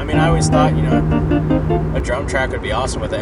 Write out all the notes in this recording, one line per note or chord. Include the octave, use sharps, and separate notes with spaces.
D#2 D#3 D4 F4
C4 D#4
A#3 D4
A#3 D4
D4 F4
C4 D#4
F4 A4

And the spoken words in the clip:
I mean, I always thought you know a drum track would be awesome with it.